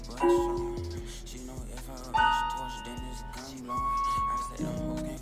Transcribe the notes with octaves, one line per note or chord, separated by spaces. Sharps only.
D4 F4 C#5 G#5 B5
A5 A#5 D#6 F#6
C#6
B1 D#3 D#4